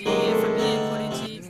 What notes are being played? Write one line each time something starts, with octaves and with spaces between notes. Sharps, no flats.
C#2 C3 D#3 F#3 G#3 A#3
A3
G#3
D3 G3 A3 B3 D#4
C3 F3